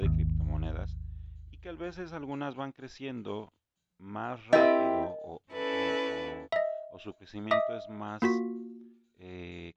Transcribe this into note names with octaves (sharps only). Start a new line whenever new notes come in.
G#1 D#2
C4 E4 G4 A#4 D#5
C#4 E4 A4 B4 D5
D#5 E5
D#5 E5 D6 D#6
A#3 F4 F#4 B6